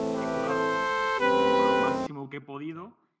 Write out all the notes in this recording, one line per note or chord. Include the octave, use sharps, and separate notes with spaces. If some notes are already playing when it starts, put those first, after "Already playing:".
Already playing: A2 E3 A3 C4
G4 B4
A4 C5
F#2 D#3 A3 C4 G4 B4